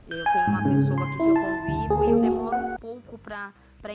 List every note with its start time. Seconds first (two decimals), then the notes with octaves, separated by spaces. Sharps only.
0.11 G6
0.26 G#5
0.47 G#2
0.65 C#3
0.98 C6
1.20 E4
1.36 A5
1.68 D2
1.90 G#4
2.07 A#3
2.23 F#4
2.52 F#5